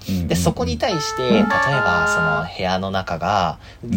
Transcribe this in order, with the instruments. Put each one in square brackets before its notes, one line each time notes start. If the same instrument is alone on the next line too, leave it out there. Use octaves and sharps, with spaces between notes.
[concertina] A4
[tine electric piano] G3 G#3 A#3 [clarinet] C#4
[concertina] C#5 D5 [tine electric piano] A5 A6
[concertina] G#3 [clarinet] F6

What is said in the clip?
うんうんうん。でそこに対して例えばその部屋の中がん。